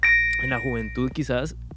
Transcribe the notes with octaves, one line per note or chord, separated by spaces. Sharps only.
A#6 D7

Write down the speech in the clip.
en la juventud quizás,